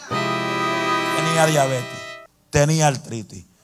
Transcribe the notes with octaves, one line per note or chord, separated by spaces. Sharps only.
C3 F3 G#3 E4 G4 D#5 E5 D#6